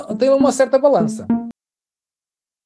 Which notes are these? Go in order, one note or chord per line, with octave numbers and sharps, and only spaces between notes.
A3
C4
A3
A#3